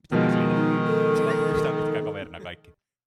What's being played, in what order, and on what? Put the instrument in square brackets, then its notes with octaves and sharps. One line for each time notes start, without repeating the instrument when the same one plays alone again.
[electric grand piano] B2 F3 G#3 [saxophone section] D#3
[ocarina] D#4
A4